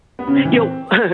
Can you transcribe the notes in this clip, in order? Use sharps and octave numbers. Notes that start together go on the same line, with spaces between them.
B3
C#3
C4
E3
C4